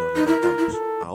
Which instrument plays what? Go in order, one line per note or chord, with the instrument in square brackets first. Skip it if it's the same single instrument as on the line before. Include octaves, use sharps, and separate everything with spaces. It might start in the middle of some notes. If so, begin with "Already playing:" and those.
Already playing: [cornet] B4
[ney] D#4
[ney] E4 [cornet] A#4
[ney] F4
E4
[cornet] A4